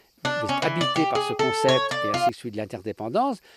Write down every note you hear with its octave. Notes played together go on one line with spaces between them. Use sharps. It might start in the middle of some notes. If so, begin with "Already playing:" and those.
D4
C#4
E3
D5
G4
G#4
A4
C#5
D5
F4